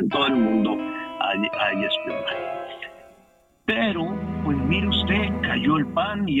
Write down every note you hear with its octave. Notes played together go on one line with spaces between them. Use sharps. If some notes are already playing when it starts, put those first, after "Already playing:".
E4 G5 C6
C4 D#4 C5
E4
E4 D#5
C#5
F4 G4 G#4 C5 E5
E2 A2 E3 G3 G#3 B3